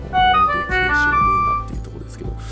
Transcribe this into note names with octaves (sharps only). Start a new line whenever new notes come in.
F#5
D#6
D5
F#4
D4
D6